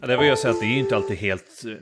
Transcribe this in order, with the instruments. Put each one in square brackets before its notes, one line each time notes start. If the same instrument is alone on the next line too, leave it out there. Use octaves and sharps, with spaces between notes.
[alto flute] D5
[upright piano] A4 [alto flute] E5
[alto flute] F4
G4